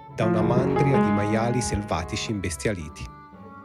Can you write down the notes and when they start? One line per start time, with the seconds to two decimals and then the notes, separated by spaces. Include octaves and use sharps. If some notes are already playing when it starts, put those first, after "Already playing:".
0.22 F3
0.40 F#1
0.57 F#3
0.76 G#4
0.94 G#3